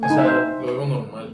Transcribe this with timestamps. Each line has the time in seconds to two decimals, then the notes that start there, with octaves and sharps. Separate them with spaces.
0.03 G#5
0.10 D#4
0.17 E5
0.25 C5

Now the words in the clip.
O sea, Lo vemos normal.